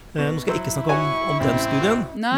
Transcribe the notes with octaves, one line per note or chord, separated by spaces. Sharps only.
B2
F#3 E4 C5 E6
F#4 C#5 G#5 C#6
A1 C3 C4
F#4